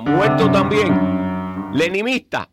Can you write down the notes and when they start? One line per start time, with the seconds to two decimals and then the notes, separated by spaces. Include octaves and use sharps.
0.06 D3
0.23 C3
0.40 F#2
0.56 G2
0.74 G2
0.89 F#2
1.56 G2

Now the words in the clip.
muerto también. Leninista,